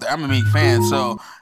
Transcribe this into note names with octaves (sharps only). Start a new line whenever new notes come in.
F6
G#2 F#6
F#6
G#2
D#6
F4 G#5
G#3 A#5
B5